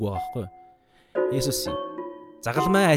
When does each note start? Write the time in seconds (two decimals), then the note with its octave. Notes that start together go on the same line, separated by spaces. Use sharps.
0.15 F#5
1.15 D#4 F4 F#4 A4 C5 D5
1.66 D#4 C#5 C#6
1.98 F4
2.56 E4 G4 A4 F#5 C6